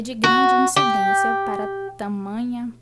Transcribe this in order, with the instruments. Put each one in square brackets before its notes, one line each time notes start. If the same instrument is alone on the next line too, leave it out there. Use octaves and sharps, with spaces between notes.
[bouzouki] F#4
G4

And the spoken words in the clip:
de grande incidência para tamanha